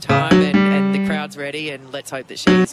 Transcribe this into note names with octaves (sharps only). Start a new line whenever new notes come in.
C#3
F#3
G3
F#3